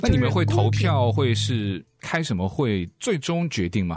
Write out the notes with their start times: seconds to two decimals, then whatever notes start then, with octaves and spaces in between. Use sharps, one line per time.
0.08 G#2 D3